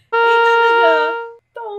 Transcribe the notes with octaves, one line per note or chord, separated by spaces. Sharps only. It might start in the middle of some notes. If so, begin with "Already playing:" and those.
A#4